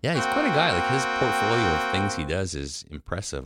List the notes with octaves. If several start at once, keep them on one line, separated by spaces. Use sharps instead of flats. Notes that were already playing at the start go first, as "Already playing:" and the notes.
A#3 C4 F#4 G5